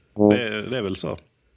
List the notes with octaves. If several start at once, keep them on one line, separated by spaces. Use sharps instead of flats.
G#2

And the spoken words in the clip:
det. Det är väl så.